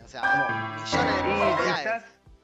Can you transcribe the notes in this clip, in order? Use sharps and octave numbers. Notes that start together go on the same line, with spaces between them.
G5 B5 D6 G6 G#6
A2
A1 F2 D3 E3 C5 B6
C5 E5 F5 B5 C6
B4 C#6 F6 G#6 A#6